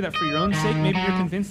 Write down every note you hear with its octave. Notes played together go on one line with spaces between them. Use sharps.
D#5
D#3
F#3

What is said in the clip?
that for your own sake. Maybe you're convinced